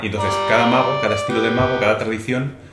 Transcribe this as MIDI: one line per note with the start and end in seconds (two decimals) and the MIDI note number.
0.19 1.06 55
0.19 1.06 74
0.19 1.06 82
1.07 1.26 74
1.29 2.01 59
1.29 2.01 67